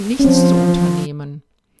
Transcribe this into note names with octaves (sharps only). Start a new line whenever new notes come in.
C#4
F3 C4